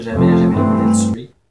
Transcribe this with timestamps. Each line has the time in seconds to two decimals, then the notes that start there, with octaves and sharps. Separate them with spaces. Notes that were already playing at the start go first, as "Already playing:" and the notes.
0.12 F2 C3 F3 A3
0.51 G2 E3 A3 C4